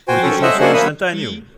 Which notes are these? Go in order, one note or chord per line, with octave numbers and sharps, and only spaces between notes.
F#4 C5 G5 G#5
C#4 A4
C5 D#5 E5 F#5 E6
A#3 D4 F#4 C5 F#5 G#5
A#3 B5 D#6 E6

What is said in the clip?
Porque isto não foi instantâneo.